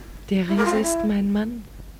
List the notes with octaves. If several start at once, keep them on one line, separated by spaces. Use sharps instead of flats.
E4
A#4
F4
C4
E4